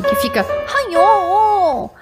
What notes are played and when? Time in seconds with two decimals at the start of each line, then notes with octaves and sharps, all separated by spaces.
0.04 C#5
0.49 D5
0.95 C#5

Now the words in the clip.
Que fica. Hanyo!